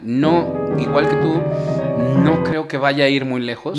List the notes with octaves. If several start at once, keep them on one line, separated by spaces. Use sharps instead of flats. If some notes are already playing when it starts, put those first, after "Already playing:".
F2 C3 D#3 G3 B3 D#5
D5
G#4
D#2 D3 G3 A#3 C#4 G4
G#4
G#4
D#2 C#3 F#3
D5
D#5
E2 C3 E3 G3 D#5
C#5
D5
C#5
F2 C3 F3 C5
B4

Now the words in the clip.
No, igual que tú, no creo que vaya a ir muy lejos.